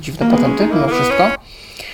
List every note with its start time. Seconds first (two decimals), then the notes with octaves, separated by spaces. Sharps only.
0.21 A#3
0.32 G#3 B3
0.45 C#4
0.59 D#4
0.71 A#3 E4
0.87 A#3
0.91 B3
1.11 C#4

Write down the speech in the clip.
dziwne patenty mimo wszystko.